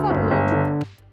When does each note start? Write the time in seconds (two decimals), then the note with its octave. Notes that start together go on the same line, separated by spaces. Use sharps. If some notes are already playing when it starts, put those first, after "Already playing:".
Already playing: D2
0.10 G1
0.31 G1
0.52 D3